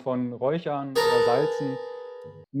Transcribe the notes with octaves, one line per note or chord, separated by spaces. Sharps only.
G#4 A#4 B4 A5 A#5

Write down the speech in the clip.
von Räuchern oder Salzen in